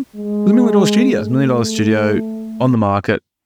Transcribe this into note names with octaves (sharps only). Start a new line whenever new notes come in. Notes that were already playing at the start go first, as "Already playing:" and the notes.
G#3
A3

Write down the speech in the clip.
It was a million dollar studio. It was a million dollar studio on the market,